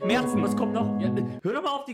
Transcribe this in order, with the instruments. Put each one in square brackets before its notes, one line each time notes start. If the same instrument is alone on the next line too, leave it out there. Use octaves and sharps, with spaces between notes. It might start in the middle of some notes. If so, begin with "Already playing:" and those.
Already playing: [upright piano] D#4 G#4 C#5
[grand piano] B3
G#2
B3
G#2
B2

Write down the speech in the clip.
Märzen. Was, was kommt noch? Ja, hör doch mal auf die.